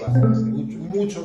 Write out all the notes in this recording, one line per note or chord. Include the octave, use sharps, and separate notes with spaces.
B2
C4
A3